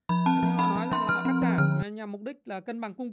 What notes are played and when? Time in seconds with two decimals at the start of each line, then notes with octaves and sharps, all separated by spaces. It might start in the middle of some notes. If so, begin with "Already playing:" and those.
0.09 F3 B5
0.26 C4 A5
0.43 F3
0.59 C4 B5
0.76 F3
0.92 F3 C6
1.09 F3 F6
1.25 C4
1.42 F3
1.58 D3 F6